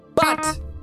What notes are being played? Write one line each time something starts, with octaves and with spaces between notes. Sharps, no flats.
D#4
D#4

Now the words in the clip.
But